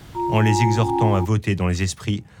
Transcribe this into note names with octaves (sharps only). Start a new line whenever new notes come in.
F4 A#5
F4 G#5
F4 A#5
C#4 G5
F4